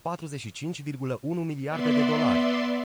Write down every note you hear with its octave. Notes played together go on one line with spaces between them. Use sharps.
B3 D5 E5 C6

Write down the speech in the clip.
45,1 miliarde de dolari.